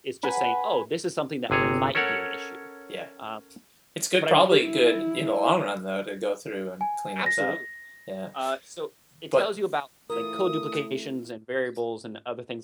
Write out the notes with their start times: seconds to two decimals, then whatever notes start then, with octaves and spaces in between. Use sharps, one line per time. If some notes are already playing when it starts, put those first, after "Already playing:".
0.23 B4 F#5 G#5 B5
1.50 G1 C3 G#4 C#5
1.95 C#4 A4 A#4 C#5 F#5
4.62 E4
6.81 G#5
7.26 A#6
10.10 E3 A3 E4 F4 A#4 D#6